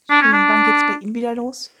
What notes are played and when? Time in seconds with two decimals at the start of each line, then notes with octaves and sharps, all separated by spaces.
0.10 D4
0.22 C#4
0.33 D4